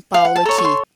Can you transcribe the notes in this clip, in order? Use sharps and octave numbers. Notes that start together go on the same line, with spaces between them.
F5
F#5
A5
A4 C#5 A#5
C#6
C6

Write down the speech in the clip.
Paulo aqui,